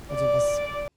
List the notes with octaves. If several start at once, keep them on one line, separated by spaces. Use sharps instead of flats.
D5